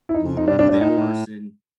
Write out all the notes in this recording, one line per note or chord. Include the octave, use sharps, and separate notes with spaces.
E4
F2 D#4
D#4
G2 D4
G2 D4
G2 D4
A2 D#4
A#2
A2